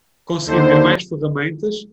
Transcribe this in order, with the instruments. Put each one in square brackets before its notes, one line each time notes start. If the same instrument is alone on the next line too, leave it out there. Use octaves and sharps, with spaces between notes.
[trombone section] D#2 D#4 [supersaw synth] D3 C5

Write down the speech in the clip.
conseguir ter mais ferramentas